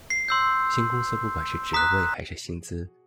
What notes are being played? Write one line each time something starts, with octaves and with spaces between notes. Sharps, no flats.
C7
C6 E6 G6
A#5 D#6 F#6 B6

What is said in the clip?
新公司不管是职位还是薪资，